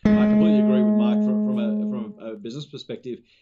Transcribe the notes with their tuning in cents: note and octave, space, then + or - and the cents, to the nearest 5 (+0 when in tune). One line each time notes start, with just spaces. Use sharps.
G#3 +30